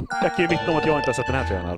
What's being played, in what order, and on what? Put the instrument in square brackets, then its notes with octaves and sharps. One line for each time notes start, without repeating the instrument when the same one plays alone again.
[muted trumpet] A#3 [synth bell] G5 F6 F#6
[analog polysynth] C#2 A2 F#5 [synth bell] A#4 D5 [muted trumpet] A5
[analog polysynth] E2 G#5 F#6